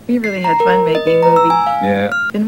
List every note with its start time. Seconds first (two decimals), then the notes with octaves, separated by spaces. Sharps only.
0.24 C7
0.44 A#5
0.60 A#4
0.95 D#5
1.07 B4
1.23 A#5
1.36 E6
1.50 G#5
1.67 F5
2.12 F6